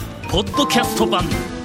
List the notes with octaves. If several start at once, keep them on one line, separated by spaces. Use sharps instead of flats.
A#4 D#7
D#3 E3 F#3 C6
D#3 A3 C#4 G5
E4 F4
C4 F#4 C5 C7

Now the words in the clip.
ポッドキャスト版。